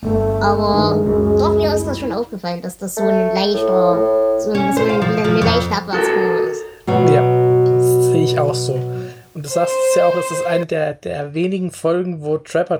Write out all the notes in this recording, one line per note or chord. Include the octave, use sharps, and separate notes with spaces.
G1 A3
G2 D#3 G#3 A3
C#2 F#2
E4
A3
A2
A2
C#4
C5
F5
F3
F3
F2
F#4 A4 A#4
B2 F#3 F#4
C5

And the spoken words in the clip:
Aber doch, mir ist das schon aufgefallen, dass das so ein leichter, so, ein, so eine, leichte Abwärtskurve ist. Ja, das sehe ich auch so. Und du sagst es ja auch, es ist eine der, der wenigen Folgen, wo Trapper